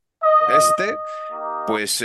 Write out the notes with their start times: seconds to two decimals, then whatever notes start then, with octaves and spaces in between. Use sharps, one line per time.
0.23 D#5
0.77 D#5
1.31 A#3 D#4 G4